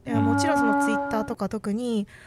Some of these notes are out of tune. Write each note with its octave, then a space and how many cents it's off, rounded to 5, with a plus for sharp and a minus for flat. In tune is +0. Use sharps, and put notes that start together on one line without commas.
C#4 +30